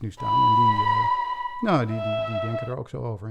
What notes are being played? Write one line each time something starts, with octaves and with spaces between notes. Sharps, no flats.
B5
E5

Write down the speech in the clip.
nu staan. En die, eh, nou, die, die, die denken er ook zo over.